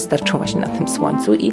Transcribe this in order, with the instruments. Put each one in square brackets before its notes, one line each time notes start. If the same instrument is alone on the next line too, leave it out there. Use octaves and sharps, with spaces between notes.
[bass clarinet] G3
G3
G3
A#3
C4
D4
C4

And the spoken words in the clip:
sterczą właśnie na tym słońcu i